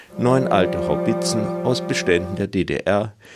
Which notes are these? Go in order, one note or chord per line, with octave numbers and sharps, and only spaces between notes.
F3 G3